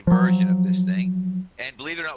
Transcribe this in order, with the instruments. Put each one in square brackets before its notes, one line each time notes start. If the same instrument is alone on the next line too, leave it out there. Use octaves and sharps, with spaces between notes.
[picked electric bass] F3 F#3